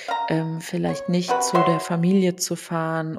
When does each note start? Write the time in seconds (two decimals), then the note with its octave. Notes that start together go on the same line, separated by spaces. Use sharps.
0.08 F5 A#5
0.89 C#5
1.28 C3 F#4 B4
1.55 F#4 C#5 E5 C6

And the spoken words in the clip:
ähm, vielleicht nicht zu der Familie zu fahren